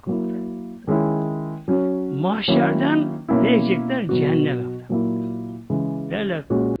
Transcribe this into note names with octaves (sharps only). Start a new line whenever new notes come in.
F#3 A#3 E4
D#3 G#3 C#4 E4
F#3 C#4 F#4
D#3 F#3 A#3 C#4 E4
B2 A#3 C#4 E4
B2 F#3 B3 F#4
A#2 F#3 A#3 E4
C#3 E3 G#3
A#2 G#3 C#4 F#4